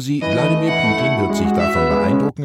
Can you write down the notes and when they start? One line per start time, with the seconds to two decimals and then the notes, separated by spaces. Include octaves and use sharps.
0.22 E3 D#5
0.37 A3
0.52 E3
0.67 E4 F#5
0.84 A3
0.99 E4
1.14 F#4
1.29 G#3
1.45 F#4
1.60 F#4 E5
1.75 B3
1.90 G#3
2.06 C#4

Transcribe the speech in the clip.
Sie, Wladimir Putin wird sich davon beeindrucken